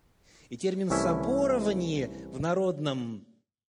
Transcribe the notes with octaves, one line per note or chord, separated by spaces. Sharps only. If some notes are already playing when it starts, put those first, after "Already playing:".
C2 E3 A3 C#4 E4 E5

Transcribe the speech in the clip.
И термин «соборование» в народном